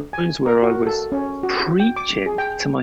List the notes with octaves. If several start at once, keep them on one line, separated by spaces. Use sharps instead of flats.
G#5
A#4
F#4
A4
C#4
F#4
G5
D6
G#4
G5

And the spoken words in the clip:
were times where I was preaching to my